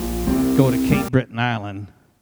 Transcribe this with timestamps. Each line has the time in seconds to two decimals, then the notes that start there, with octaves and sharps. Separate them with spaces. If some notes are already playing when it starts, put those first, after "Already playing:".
Already playing: A#1 A#2 F3
0.26 C2 C3 G3 C4
0.90 C3 G3 A#3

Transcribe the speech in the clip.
go to Cape Breton Island